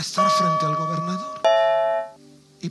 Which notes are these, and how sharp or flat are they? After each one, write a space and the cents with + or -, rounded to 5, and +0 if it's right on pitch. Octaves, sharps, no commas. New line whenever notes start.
D#5 +5 C#6 +45
C#5 -30 E5 +5 A5 -35